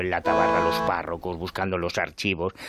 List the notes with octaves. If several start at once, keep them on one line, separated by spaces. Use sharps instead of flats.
E3 A3 E4 B4